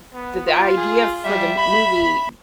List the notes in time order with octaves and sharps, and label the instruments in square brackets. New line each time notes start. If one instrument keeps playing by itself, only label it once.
[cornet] B3
F4
[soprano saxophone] G#4
[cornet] G3 [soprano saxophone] E5
[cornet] B5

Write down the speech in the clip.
the, the idea for the movie,